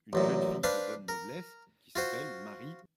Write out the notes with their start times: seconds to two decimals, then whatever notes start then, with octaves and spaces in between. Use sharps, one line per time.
0.13 A1 F#2 A#2
0.63 D4 B4 C5 F5
1.08 A#4
1.96 F4 F#4 C5